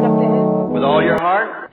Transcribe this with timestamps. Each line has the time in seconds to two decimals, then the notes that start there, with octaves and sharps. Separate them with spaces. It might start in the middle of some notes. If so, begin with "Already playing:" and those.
Already playing: D#3 F#3 A3
0.64 E2 D#3 G#3 B3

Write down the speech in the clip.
करते हैं? विद ऑल योर हार्ट